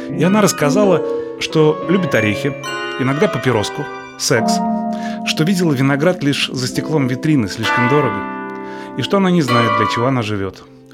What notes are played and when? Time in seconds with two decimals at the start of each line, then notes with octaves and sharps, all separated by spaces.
0.09 C#3 F3
0.23 A#5 D#6 F#6
0.60 C4
0.83 D4 A4 A#4 C#5
1.50 F#3 C#5
1.82 C#3
2.15 D7
2.64 F4 G#4 C6 F#6 A#6 F7
3.07 D#5 E5 D6
3.44 G4 B4
4.37 F#3 A3 D#5 F5 A#5
7.63 D4 E4 D6 F#6
9.48 C#4 B4 D5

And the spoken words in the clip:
и она рассказала, что любит орехи, иногда папироску, секс, что видела виноград лишь за стеклом витрины, слишком дорого, и что она не знает, для чего она живет–